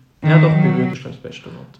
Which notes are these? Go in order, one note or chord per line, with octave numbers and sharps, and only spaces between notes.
D#3
F#3